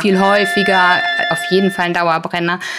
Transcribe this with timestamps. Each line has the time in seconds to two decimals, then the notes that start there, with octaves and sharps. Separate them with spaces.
0.11 F5 A6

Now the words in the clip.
viel häufiger, auf jeden Fall ein Dauerbrenner.